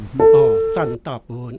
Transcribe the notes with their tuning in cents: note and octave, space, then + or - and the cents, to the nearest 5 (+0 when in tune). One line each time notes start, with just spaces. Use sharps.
A4 +25